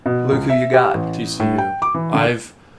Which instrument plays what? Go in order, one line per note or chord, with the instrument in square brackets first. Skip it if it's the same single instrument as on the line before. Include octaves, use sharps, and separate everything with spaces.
[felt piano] B2
C#2
E5
G4
A1
A2
G5
D6
E3
D3